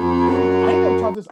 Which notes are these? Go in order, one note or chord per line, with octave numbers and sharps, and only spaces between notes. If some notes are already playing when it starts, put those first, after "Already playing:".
Already playing: F2
F#2